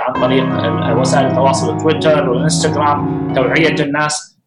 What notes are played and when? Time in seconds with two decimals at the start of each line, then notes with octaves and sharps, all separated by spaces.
0.14 C2 C3 E3 C5
0.24 C#5
0.32 D#5
0.41 C#6
0.50 G#2 E3 D#6
0.62 C#6
0.73 C6
0.84 C2 C3 E3 G#5
0.97 F#5
1.08 D#5
1.20 G#2 E3 E5
1.38 F#5
1.54 G#2 D#3 F#3 G#5
1.90 E2 C#3 F#3
2.25 E2 C#3 E3
2.59 G#2 D#3 F#3 G#5
2.95 D#2 C#3 F#3
3.29 C#2 C#3 F#3 F#5
3.65 D#3 F#3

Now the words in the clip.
عن طريق وسائل التواصل تويتر وانستغرام توعية الناس